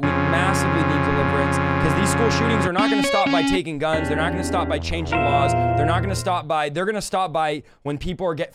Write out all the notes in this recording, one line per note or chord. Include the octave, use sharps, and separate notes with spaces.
F2 C#3
C#4
C#5
C#4
E2 C#4 D4 G4
A#2 F4 A#4 C5 E5